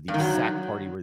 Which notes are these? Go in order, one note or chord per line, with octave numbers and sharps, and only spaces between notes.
G2
D#3
F#3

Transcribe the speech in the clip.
the sack party where